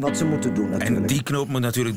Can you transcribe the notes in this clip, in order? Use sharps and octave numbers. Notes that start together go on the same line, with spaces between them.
G2 G#3 B3 D4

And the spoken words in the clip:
wat ze moeten doen natuurlijk. En die knoop moet natuurlijk